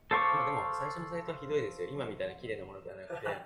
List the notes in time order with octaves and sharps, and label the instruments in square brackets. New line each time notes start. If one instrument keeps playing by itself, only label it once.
[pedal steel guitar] A4 C5 F5 C#6 D6